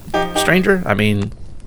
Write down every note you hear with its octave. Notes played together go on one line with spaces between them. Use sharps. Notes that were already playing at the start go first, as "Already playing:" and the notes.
F3 D#4 G4
D#4 G4